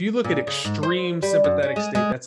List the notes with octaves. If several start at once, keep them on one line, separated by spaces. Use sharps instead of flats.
A#2
C#3
G#2
C5
G3
F#2
C#4
G#3
G#3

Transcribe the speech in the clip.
you look at extreme sympathetic state, that's